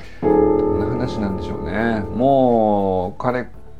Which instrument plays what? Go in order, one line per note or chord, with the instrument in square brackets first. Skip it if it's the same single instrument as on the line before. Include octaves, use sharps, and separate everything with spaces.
[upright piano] D#1 D#3 G#4 A4 G#5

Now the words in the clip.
どんな話なんでしょうね。もう彼